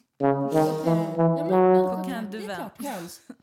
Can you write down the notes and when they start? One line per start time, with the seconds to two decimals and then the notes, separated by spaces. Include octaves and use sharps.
0.21 C#3
0.53 D#3
0.85 E3
1.17 E3
1.49 F#3